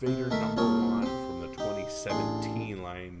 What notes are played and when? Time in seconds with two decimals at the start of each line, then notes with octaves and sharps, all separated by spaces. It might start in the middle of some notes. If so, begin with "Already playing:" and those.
0.07 C3
0.30 D#3 A3 A#4 E5
0.57 C2 A#2 A#4 C#5 A5 D#6
1.02 C4 G4
1.58 D#4 G4
2.09 A1 D4 G#4 C6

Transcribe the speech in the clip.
Vader number one from the 2017 line,